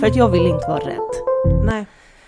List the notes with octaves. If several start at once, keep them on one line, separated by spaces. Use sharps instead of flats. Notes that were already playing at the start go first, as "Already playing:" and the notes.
E2 B2 C5
C5
C5
B4
C5
D5
F5
A4
F4
A4
B4
C5
G1 F2 C3 E3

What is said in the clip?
För att jag vill inte vara rädd. Nej.